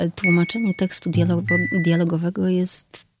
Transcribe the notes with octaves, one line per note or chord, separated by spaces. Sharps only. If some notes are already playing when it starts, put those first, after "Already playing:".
C#7
A2
B6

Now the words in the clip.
Tłumaczenie tekstu dialogo- dialogowego jest